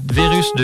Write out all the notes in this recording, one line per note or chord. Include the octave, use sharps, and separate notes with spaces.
G#4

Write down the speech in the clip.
virus de